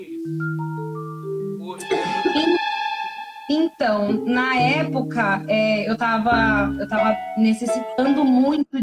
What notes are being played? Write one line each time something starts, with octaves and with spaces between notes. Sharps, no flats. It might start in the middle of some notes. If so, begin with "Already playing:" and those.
E4
D#3
F6
A#5
A4
D6
G4
G3
G#5 A5
C4 G#4 A4
D#3 C#4
C#2 F#6
E5 F#5 A#5
A4 E5
C5 C#5 G5 G#5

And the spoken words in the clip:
isso? Hoje. Então, na época, é, eu tava, eu tava necessitando muito